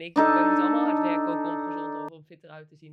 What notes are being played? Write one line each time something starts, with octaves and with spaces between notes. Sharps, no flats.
D4 D#4 A4